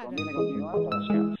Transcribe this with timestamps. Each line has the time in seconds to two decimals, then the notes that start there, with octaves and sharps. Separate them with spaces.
0.18 G#2 D#6
0.37 E3 G#3
0.55 G#2
0.74 E3 G#3
0.92 G#2 E6
1.10 E3 G#3